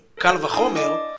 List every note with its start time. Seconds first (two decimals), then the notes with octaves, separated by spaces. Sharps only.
0.17 A4 A#4 G6
0.54 D4 E4 F5 G#5 A5 D#6
0.75 D5 D#5 D6 D#6